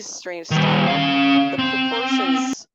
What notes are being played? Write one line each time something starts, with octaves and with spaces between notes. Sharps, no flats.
D#3 G3
C#4 F5
C4